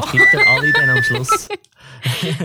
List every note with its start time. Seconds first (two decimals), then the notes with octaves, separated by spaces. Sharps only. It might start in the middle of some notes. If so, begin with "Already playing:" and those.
0.17 B6
0.39 C7
0.62 A6
1.29 E6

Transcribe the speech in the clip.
und gib dir alle dann am Schluss.